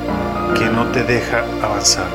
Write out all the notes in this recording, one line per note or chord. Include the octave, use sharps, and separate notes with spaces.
F2 D3 G#3 B5
D6
D#6
G#2 F3 G#3 B3 D#4 F6
F#6
F6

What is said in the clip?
que no te deja avanzar.